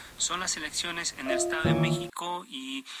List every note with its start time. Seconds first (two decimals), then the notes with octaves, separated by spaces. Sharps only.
1.26 F4 D#5 E5
1.64 D#3 E3 A#3 F4 C#5 E6